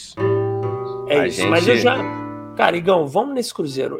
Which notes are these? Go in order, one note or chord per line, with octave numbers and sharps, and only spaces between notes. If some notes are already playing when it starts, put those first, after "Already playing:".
A2 G3
B2
A2 F#4
D4 A4 B4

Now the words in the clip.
isso. É a isso. Gente... Mas eu já. Cara, Igão, vamos nesse Cruzeiro.